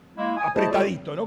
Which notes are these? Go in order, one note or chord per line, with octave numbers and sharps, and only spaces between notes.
G#3 A#3 E4
G#5 D#6
A3 E4 G#4 C5 D#5 A5
G#3 F4 F#4 A4 C#5 D5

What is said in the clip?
apretadito, ¿no?